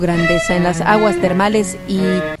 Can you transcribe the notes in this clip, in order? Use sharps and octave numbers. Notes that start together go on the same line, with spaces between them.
E5
E3
F4
C#3
F#3
D#3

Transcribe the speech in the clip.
grandeza en las aguas termales y